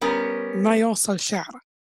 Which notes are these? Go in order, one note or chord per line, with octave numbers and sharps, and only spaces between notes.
G3 B3 C#4 A#4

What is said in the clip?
ما يوصل شعرة